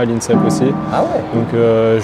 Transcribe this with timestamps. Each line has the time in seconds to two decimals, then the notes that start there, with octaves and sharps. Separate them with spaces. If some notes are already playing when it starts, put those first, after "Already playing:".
Already playing: B2 G#3
0.33 A1 G2 D#3 G3 B3
1.33 E2 C#3 F#3 B3 E4